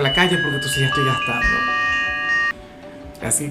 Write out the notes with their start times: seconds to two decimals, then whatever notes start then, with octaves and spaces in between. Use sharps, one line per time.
0.05 F#7
0.33 G#6
0.73 F7
0.92 D6
1.22 D#7
1.42 A#6
1.92 F7
2.29 A#6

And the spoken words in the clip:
la calle porque sí ya estoy gastando. Así